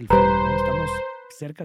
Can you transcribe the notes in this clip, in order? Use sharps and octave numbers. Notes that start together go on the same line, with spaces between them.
E1 G3 B4 C5 A#5